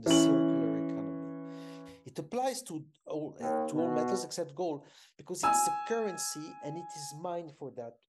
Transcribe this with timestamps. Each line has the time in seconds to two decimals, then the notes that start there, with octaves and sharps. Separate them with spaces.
0.06 E3 C#4 F#7
3.40 D#2
3.73 B2
5.43 G#5 E6